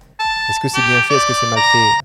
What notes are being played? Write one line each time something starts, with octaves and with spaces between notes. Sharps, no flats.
A5
G4
D5
A#5